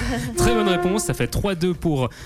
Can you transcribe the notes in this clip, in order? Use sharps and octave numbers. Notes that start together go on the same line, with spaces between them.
F4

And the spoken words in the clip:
Très bonne réponse. Ça fait 3-2 pour